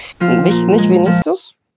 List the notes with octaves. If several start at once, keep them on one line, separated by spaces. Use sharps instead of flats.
F3 F4
A#2
G#3
F3